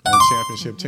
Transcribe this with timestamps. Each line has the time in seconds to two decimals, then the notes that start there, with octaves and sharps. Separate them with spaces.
0.06 F#5
0.13 D6
0.20 C6